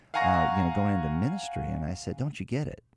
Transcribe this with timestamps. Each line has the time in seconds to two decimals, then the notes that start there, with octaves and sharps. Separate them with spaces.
0.14 F5 F#5 G#5 A#5 C#6 A#6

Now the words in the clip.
uh, you know going into ministry?" And I said, "Don't you get it?